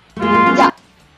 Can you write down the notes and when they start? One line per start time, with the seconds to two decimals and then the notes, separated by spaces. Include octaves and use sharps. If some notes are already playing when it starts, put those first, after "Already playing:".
0.16 A3
0.22 G#3 A#3 F4
0.34 A#3 C4
0.46 B3 C#4